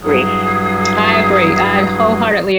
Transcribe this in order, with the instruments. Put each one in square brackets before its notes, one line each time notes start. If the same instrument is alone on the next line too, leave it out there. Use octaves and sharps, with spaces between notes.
[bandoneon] G2 F#3 [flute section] E4 G#4 D#6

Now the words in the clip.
grief. I agree. I wholeheartedly